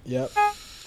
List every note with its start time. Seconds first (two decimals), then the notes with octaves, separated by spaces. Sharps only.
0.37 G#4